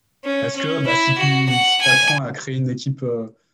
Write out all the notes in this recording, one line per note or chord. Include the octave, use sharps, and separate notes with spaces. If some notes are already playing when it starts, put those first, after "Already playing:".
C#4
C#4
E4
F#4
F#5
G#5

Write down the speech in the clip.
Parce que bah, si tu apprends à créer une équipe,